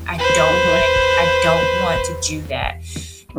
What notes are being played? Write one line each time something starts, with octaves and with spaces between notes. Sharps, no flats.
B4 C5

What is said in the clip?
I don't mm-hmm. want I don't want to do that mm-hmm.